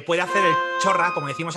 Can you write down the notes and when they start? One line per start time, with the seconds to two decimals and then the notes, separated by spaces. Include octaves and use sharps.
0.24 F4 C5
0.99 D#6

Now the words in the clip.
puede hacer el chorra, como decimos